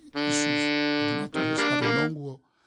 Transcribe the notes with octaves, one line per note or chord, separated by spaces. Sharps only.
D3
C3 D#3
G3 A#3 D4
D3 G3 A#3